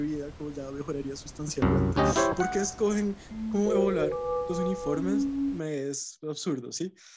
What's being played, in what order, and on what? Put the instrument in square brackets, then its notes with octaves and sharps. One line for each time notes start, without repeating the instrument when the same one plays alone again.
[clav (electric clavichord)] C2 F#2
D2 C#4 G4 D#5
E4 G4 C5 C#5
F#5
[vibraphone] A3
F#4 A#4 C5
B4 G#5 D6
C#4